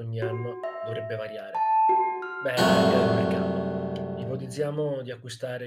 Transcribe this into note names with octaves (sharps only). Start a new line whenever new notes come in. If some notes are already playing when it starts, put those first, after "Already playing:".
F#4
E5
A5
F#4
F6
C2 F#2 C3 A3 F4 F#4